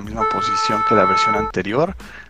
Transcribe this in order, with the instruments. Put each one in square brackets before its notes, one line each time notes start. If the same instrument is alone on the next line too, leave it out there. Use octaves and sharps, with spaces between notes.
[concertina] A4